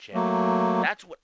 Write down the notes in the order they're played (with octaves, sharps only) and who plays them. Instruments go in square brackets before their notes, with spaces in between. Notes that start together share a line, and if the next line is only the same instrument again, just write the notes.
[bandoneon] F#3 A3 A#3